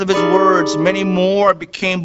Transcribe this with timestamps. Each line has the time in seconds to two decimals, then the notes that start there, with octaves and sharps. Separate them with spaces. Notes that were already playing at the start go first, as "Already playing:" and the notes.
0.13 D#4 G4 G#4 D5 B5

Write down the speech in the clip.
of his words, many more became